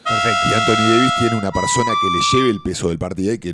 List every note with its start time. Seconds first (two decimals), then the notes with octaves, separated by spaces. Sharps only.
0.07 E5 F5
1.53 B5
1.89 D6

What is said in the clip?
Perfecto. Y Anthony Davis tiene una persona que le lleve el peso del partido y que